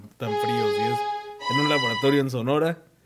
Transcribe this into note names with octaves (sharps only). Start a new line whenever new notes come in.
G#4
B5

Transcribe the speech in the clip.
tan fríos y es en un laboratorio en Sonora